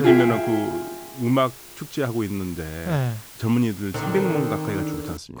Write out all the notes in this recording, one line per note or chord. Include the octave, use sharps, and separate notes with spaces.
F4 G#4 E5 G5
D3 D#3 C4